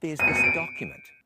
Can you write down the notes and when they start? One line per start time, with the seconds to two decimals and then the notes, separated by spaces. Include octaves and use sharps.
0.20 D#7
0.28 C#7
0.36 D#7
0.44 D7